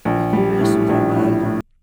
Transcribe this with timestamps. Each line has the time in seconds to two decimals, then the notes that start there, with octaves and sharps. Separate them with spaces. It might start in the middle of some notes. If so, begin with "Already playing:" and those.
0.05 A#1
0.33 G3
0.61 A2
0.89 A#1
1.16 A2
1.43 A2